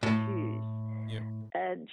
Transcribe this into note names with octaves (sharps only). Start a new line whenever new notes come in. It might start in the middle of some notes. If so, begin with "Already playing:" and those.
A2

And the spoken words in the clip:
the cues. Yep. And,